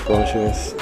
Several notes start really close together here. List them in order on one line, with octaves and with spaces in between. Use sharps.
C#5 G5 F#5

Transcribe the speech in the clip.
Consciousness,